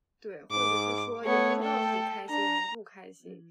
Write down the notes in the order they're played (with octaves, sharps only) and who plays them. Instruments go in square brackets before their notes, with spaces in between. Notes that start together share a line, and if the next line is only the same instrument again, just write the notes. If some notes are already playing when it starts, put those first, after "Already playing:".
[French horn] G#2 [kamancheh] D6
[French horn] A3 [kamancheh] B3 C#5
[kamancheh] A4 G5
[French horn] D4 [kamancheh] A#5